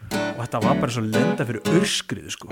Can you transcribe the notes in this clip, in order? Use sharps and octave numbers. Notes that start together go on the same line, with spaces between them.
A2 F#3 A3 D4
E2 D3 F#3 A3
E2 C#3 G#3 B3 D4
C#3 G#3